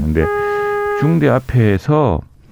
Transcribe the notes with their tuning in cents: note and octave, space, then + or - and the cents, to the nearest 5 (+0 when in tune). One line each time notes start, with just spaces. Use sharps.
G#4 -15